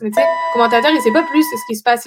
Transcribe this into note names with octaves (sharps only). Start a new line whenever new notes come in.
E5 B5